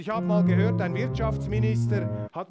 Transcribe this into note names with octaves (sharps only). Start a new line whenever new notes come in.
F3
A2
C3
C#2
A#2
G#2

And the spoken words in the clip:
ich habe mal gehört, ein Wirtschaftsminister hat